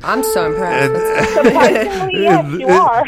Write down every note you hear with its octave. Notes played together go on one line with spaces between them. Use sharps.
A4
A4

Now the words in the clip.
I'm so impressed. And, Surprisingly, yes, in, you are.